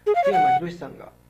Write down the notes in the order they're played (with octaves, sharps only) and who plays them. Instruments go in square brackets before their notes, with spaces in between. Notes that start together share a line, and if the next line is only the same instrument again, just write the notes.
[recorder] G#4
F5
C#5
F#5